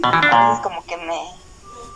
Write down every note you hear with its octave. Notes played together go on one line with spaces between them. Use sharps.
B2
E3
D4
A#2